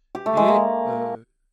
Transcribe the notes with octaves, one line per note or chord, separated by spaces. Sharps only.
G4
A3
G#3
A#3